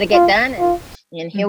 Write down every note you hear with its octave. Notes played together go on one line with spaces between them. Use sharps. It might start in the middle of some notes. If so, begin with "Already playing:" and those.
F4
F4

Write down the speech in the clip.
to get done and and here mm-hmm.